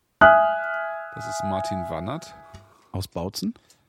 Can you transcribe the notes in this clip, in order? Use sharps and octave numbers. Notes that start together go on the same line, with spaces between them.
E5 G#5 D#6 F6 F#6